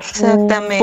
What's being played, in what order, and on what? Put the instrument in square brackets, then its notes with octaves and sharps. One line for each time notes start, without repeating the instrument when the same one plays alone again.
[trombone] G#3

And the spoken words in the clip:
Exactamente.